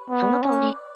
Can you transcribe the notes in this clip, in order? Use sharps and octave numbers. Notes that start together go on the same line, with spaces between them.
B3
C#4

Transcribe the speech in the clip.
その通り。